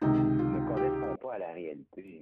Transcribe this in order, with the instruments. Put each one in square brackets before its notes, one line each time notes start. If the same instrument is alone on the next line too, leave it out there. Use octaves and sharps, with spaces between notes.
[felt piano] C#2 C3 D#3 D#4
F4
G4